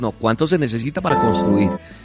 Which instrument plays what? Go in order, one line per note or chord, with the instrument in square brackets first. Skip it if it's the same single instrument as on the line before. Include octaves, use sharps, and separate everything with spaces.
[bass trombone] F2 [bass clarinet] G3 [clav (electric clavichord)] A4